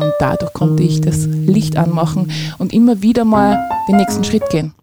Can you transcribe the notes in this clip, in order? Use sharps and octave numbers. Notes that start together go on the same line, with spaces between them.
D5
D#3
C2
F5
A5
F5
G#2
C#5